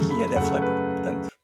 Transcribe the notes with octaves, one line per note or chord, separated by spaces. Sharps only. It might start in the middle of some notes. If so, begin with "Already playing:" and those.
Already playing: F#2 C#3 A3
B5
F#2 C#3 A3 F#5
B4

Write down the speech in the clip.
E é Def Leppard, portanto.